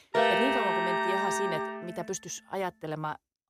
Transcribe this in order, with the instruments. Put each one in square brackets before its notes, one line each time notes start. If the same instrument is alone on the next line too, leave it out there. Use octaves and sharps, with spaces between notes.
[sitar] A3 [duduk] G4 [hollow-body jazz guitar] A#4 B4 F5 [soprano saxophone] A#5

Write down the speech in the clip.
Et niin kauan kun mentiin ihan siinä, että mitä pystyisi ajattelemaan